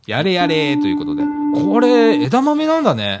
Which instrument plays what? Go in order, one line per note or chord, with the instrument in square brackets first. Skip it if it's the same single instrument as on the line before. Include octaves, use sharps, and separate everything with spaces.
[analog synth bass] D4
D4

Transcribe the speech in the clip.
やれやれということで。これ、枝豆なんだね。